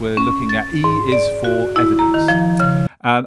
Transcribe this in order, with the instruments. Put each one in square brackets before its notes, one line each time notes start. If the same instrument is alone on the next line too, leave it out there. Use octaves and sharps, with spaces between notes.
[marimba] C#4
A6
G#2
D5
F#4
E4
A#5
D#3
F3
C#3